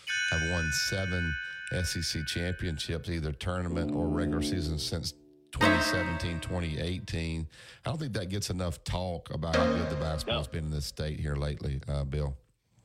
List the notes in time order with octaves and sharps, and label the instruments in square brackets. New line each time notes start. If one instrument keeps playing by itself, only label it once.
[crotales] F#6 G6 A6 C#7 D#7 F#7
[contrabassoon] D2
[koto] D#4 C5 C#5 E5
[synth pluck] A#3 C4 C#4 C5 C#5 D#5